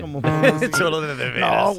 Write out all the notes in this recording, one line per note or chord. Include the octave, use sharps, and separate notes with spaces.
D#3
F6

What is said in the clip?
como por decir. Cholo de de No, veras.